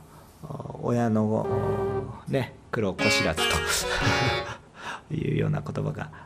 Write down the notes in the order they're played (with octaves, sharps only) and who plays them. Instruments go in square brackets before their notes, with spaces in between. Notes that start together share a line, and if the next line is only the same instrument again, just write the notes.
[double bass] B1 G#2 [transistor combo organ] G4
[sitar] G#3 C#4
A#3 F#4 G#4
F#3 B4
A#2 C#3 F#3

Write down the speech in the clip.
親のね苦労こしらずというような言葉が